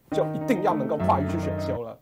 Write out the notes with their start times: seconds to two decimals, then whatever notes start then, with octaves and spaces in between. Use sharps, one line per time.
0.12 D#3 D#5
0.41 D#4
0.56 D#5
0.70 A3
1.00 F#2 E5
1.29 D#3
1.43 D#5
1.58 D#4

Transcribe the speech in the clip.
就一定要能够跨域去选修了。